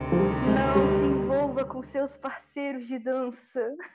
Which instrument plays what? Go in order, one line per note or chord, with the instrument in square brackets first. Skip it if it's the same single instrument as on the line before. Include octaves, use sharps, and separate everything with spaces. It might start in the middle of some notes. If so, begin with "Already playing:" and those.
Already playing: [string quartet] D2 C3 D#3
[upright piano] F3
G3
G#3
G3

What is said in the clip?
Não se envolva com seus parceiros de dança.